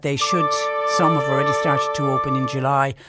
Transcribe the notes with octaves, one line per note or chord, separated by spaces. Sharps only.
A4 D5 D6